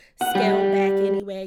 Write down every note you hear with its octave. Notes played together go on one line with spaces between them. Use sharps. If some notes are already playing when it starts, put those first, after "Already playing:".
F#5
G3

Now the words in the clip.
scale back anyway.